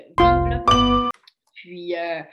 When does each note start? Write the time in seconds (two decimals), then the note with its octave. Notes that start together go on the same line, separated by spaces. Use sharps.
0.18 F1 C2 F4 C6
0.68 G1 B3 D6 F#7